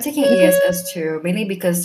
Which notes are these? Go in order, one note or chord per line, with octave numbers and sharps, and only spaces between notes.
C#5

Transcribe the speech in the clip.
taking ESS too, mainly because